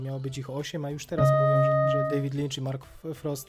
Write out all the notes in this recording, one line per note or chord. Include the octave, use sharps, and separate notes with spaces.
C#3 D#5